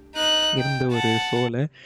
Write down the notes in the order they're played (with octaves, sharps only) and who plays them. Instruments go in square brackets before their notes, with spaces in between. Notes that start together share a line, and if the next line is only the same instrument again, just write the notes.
[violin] D#4 F#6
G5
F#5 A5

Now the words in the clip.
இருந்த ஒரு சோலை